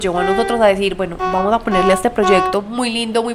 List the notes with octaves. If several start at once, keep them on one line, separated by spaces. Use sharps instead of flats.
G4
F#4
F#4
F#4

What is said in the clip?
llevó a nosotros a decir, bueno, vamos a ponerle a este proyecto muy lindo, muy